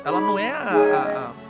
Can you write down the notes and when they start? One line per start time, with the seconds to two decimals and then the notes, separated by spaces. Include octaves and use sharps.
0.05 D#4 G#4 C#5 B5
0.71 D#4 G#4 C#5 G#5
0.87 G5
1.03 D#5